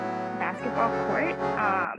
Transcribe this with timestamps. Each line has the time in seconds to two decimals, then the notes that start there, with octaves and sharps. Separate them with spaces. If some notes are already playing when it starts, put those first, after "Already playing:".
Already playing: A2 F#3 B3 E4
0.53 D5
0.58 D2 C#3 F#3 A3 C#4 C#5
0.75 D5
0.92 A4
1.08 A4
1.25 A4
1.41 G#4
1.59 G#2 F#3 C#4 F#4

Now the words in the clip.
basketball court.